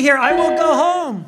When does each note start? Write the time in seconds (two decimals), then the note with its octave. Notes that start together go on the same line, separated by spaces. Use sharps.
0.23 F#5
0.30 F4
0.38 D#5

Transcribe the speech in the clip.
here, I will go home.